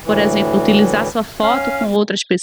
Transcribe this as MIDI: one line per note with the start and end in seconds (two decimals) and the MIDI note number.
0.05 1.08 38
0.05 1.08 45
0.05 1.08 52
1.42 1.83 61
1.42 1.83 77